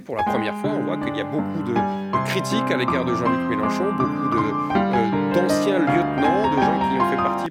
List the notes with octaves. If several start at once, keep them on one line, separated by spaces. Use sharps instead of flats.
G#5
G#3 G5
D3
D4
G2
G3 G#5
C3 C6
C4
F2 D6
C4 C6
G#3 D6
D3 D6
D6
D3 C6
G5
G3 F5
G#5
D3 A#4
C5
D4 D#5
D2 F5
G5
C4 G#5
A#5
G5
G3 G#5
A#5
F4 C6
D#6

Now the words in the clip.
pour la première fois. On voit qu'il y a beaucoup de, critiques à l'égard de Jean-Luc Mélenchon, beaucoup d'anciens lieutenants, de gens qui ont fait partie